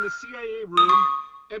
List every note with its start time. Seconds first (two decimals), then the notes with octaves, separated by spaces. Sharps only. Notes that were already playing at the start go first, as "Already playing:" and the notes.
Already playing: F6
0.77 D#6
0.89 C#6